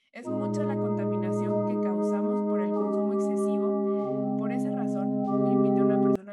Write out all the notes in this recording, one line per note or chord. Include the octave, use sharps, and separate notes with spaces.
A#2 G#3 D#4 G#4
G#3 D#4 G#4
G#3 C#4 G4
C#3 G#3 C4
C#3 G#3 C4 G4